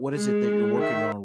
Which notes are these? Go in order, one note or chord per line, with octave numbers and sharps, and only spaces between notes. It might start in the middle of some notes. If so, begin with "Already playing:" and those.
G#3
D#3 E5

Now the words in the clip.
What is it that you're working on